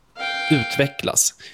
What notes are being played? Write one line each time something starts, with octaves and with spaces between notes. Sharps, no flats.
F5 G5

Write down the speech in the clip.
utvecklas